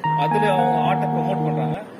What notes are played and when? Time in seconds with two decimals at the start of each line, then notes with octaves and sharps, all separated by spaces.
0.04 D#3 A#5
0.31 A#3 G#5
0.59 A#3 F#5
0.85 D#3
1.13 A#3
1.40 D#3